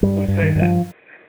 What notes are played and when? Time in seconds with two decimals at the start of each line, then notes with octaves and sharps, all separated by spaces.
0.03 G2 G3
0.28 G2
0.42 D#3
0.56 G2
0.62 F3